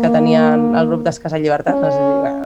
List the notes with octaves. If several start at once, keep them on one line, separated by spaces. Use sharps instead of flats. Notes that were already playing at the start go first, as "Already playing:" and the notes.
Already playing: A#3
C#4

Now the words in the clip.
que tenien el grup d'Escassa Llibertat, no sé si bé,